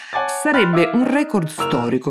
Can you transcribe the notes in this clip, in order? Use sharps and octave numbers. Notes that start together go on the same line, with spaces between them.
C#5 F#5 G#5 A5 D6 A6
G5 B5 C6 F6 F#6 A6
E4 F5 D6 E6
D#4
F#1 A#4 E6 F7